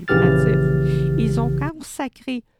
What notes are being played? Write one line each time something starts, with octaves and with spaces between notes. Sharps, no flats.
A#1 C#3 E3 G4 F6 A6